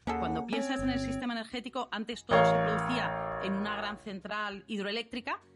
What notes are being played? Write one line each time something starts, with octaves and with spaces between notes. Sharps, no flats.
D#2 A#3 C#4 G#4 A4 F#5
C4 C#4 C#5
G1
A1 A#4 C#5 F5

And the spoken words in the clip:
Cuando piensas en el sistema energético, antes todo se producía en una gran central hidroeléctrica